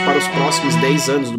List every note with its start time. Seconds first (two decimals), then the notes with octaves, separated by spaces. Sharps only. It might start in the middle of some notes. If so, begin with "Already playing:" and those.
Already playing: F#3 F#4
0.32 E3 E4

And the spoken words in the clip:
para os próximos dez anos do